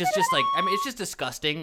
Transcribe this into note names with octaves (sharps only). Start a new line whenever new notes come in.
F#5
D#5
A#5
C6
C#6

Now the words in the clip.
is just like I mean it's just disgusting.